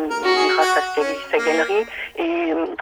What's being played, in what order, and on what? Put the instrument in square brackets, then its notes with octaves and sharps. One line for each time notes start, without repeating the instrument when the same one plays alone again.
[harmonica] A#4
[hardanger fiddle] F#4
[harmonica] G#4
F#4
C#4
A#3